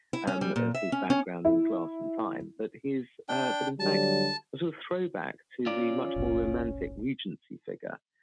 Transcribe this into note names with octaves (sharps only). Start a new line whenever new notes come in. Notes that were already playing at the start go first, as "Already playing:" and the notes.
E4
C#4
G3
A#2
E5
C#4
C#4
E4
D4 G5
D3 F#3 G3 A5
C#4 F4 D5
F1 B1 A2